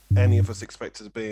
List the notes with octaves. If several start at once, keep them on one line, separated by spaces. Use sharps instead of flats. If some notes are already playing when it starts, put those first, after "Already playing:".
G2